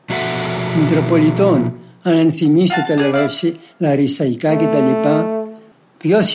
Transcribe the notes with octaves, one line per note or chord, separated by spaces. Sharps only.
B2 F3 F#4 A4 E5 F#5
F4 F#4 A5
A5
D4 G#4 B4
E4 D5 F5
A3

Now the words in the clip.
Μητροπολιτών. Αν ενθυμίσετε τα λαρισαϊκά και τα λοιπά ποιος